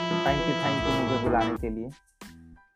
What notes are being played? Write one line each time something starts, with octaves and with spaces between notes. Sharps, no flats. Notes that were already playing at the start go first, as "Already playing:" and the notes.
Already playing: F3 E4
F3
E3
A2
A#2
A2
A2
E4